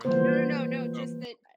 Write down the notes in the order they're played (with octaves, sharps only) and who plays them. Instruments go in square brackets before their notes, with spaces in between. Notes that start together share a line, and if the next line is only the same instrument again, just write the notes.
[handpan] E3 F3 G3 A#3 B3 C5